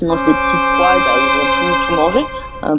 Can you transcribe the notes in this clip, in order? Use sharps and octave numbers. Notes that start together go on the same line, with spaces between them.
C#4 C5 D6